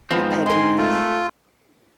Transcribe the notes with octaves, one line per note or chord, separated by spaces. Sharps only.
G#2 F3 B3 C4
D#4 A#4 G#5 C6
A3 F4